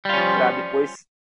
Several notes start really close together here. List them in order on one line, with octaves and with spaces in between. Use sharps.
G3 F4 C#4 F3